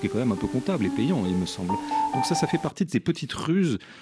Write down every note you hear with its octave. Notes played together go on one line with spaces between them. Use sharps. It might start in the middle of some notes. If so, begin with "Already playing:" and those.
Already playing: G4
D4
C#4
A4
D4 A#5
A5
D4 G5
G5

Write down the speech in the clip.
qui est quand même un peu comptable et payant, il me semble. Donc ça, ça fait partie de ces petites ruses